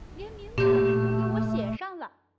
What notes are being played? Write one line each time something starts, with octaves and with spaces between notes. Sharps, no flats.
A#2 A3 G4 G6